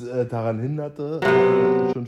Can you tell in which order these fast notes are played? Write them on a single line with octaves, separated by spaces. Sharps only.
F#3 C3 B3